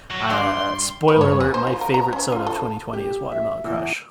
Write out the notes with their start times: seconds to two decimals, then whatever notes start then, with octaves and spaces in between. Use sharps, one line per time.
0.10 F#3 F#4
0.30 G2 D5 C6
1.08 B4
1.21 C#5
1.40 G#4
1.54 C5
1.67 F4
1.81 A#4
1.94 A#5
2.13 C#4
2.32 F4
2.47 A4
2.93 G4
3.32 E5
3.64 E2